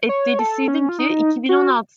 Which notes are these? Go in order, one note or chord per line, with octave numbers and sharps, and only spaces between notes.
C#5
A4
C#4
F4
D#4
F#4